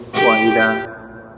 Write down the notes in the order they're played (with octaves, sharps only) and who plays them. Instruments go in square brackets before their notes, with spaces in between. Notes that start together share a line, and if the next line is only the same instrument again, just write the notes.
[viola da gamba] G4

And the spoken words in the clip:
وإذا